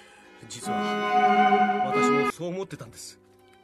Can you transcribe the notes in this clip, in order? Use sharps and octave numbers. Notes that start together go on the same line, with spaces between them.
G#3 F#5
B3 G#4